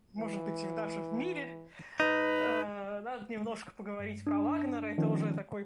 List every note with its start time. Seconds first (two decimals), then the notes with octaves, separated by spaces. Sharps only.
0.18 E3
2.00 G#2 D#4 B4
3.99 G2
4.27 D4
4.98 D#3 F3 C#4